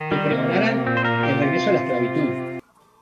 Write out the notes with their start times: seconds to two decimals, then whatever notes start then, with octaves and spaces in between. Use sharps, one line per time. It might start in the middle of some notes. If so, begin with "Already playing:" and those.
Already playing: D#3
0.12 G3
0.30 C3 A#3
0.86 A#2 C4
0.97 C5
1.05 A#4
1.23 G4
1.42 C3 F4
1.97 C3